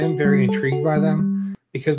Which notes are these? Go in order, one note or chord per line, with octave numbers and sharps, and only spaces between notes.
F#4
G3
A4
F#4
G3
G3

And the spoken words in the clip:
am very intrigued by them because